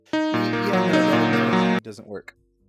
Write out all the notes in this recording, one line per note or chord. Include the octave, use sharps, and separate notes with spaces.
D#4
A#2
A#3
F#3
D#4
A#2
A#3
F#3